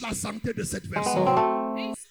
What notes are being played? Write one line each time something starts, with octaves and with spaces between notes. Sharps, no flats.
G#3
B3
F#3
C4
A3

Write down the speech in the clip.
la santé de cette personne. This